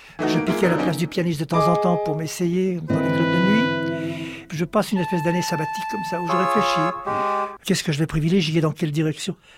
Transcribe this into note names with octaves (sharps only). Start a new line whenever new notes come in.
E3 A3 D#4 F#4
A#3 D7
G#3 A#3 F4 E5
D3 F3 F#3 D#4 A#4
A#3 C#4 D#4
G#4 D#5 D6
G#2 D3 E3 C4 E4 B4 D#5
A5
F4 G#4 C#5 E6
G#3 G4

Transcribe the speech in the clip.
Je piquais à la place du pianiste de temps en temps pour m'essayer dans les clubs de nuit. Je passe une espèce d'année sabbatique comme ça où je réfléchis. Qu'est-ce que je vais privilégier Dans quelle direction?